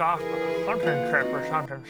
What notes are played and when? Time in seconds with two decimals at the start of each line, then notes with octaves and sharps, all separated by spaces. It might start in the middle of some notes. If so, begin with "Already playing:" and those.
0.15 F3 E4 G#4 A#4 B4
0.83 A#3 F4 F#5
1.21 C4 D#4 F#4